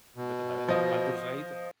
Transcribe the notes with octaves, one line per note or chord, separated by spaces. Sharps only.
B2
F3 D#5